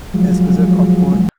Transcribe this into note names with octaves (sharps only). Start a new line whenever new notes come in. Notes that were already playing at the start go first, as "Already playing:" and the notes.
F3 F#3 G#3